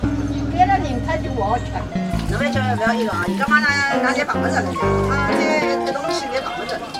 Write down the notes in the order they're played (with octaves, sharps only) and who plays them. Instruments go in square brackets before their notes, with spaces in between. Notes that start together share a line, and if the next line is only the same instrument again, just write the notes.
[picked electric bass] B1 G#2 C#4 D4
[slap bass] F#3
A1
G#1
A#3
G#2
A3
G2
G3
A3
G2
[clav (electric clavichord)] B3 C4 D#5 F5
F#2 C4
G1 G3 A#4
G#3 A3 C4 C#4 D#4 F4
A#3 F4
F4 E5